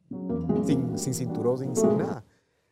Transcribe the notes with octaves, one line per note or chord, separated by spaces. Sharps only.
C#3 F#3
E2 A#3
F#3 G#3
C#3
E3 A#3
G3 A#3 D4 F#4
E3
G3 A#3 D4 F#4
A#2
F3 A#3 D#4 G#4
A3
A#2 G#3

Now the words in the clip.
sin, sin cinturón, sin, sin nada.